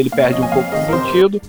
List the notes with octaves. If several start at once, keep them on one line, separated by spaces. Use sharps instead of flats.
A#2 F5
C#5
F3 C4 D#5
G#5
F2 F5
C3 D#3 G#3 D#5
A#4
C3 C5